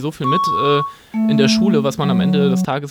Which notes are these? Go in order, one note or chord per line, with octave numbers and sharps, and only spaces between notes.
C#6
A3
F#3